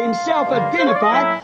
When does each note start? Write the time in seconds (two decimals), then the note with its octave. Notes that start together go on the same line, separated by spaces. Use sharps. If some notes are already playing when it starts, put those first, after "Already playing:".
Already playing: F4 F5
0.46 G2 D3 G3 A#3
0.77 C5
0.87 C#5
0.94 D5
1.02 D#5
1.11 A2 F#3 A#3 E4 E5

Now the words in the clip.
Himself identified.